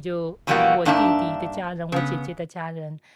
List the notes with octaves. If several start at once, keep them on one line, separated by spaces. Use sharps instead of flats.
B2 E3 F3 G3 A#3 F#4
G2 A#3 D4 D#4 E5 A5
C#3 B3